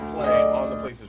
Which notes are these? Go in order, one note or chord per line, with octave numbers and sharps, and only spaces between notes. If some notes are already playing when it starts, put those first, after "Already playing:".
Already playing: D2
D2 D#5
D5